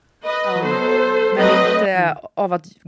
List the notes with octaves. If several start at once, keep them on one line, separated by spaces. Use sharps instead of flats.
B4 D#5
F#3 B3 A4 C5
F#3 A3 C4 B4 D#5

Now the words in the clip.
Ja, men inte av att